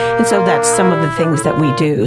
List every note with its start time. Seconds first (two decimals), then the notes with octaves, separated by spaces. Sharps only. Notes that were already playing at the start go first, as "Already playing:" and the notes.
Already playing: A#3 G4
0.29 E4
0.38 F4
0.55 D4
0.73 E4
0.91 G3
1.17 E3
1.23 D4
1.31 A2 E4
1.44 A#2 F4
1.62 F4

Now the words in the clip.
And so that's some of the things that we do.